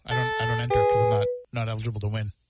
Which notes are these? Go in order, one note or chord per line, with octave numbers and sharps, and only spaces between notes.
A4
G#4 B4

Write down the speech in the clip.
I don't. I don't enter because I'm not not eligible to win.